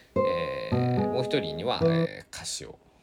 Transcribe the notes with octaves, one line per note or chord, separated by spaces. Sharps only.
C5
B2
G#3
E3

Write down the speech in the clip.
えー、もう一人には、えー、歌詞を、